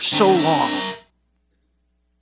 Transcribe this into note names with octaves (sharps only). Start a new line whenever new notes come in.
D#3 A3 C4 D4 A#5
A#4 E5